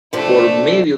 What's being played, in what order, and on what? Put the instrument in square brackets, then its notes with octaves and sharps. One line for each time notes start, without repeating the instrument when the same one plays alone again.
[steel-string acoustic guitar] F2 C3 D4 [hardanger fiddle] A3 E4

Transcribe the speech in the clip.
por medio